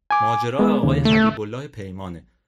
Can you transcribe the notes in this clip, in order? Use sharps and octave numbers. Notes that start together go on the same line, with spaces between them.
G#5 D6
G#3 B3
D#2 C#3
A3